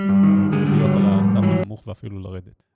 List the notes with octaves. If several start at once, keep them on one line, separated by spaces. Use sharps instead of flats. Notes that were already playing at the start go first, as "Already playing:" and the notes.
Already playing: G3
G2
D#3
G2
D3 G#3
D3 G3
G2 F#3
F3 G3
G#2
G#2
E3 F#3